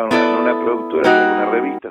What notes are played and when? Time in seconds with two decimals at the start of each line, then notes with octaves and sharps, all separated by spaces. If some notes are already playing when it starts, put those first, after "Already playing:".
0.11 B3 E4 A4 D5
1.04 G3 A#3 D#4 F#4